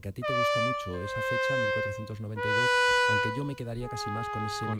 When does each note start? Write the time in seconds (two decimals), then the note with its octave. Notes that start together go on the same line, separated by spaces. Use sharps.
0.24 D5
0.95 C5
2.38 B4
3.82 G#4